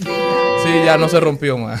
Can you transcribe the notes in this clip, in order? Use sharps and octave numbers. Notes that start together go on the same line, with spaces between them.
F4 G4 B4 C#5 B5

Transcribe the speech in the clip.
Sí, ya no se rompió más.